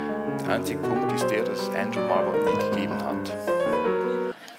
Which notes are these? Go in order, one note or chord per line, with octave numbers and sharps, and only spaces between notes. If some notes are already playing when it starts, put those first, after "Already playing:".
Already playing: D2
G#3
C#3
F#2
D3
B2 F#4
G4
B2
G#4
F#3 C5
B3
G3
A#2
F#3 D5
D5
C#2
C5
D#3 A#4
B4
G#2
C5
C#2
C#2
G2
G#3
F3 C5
C#5
D#2
B4
F#3 A#4
B3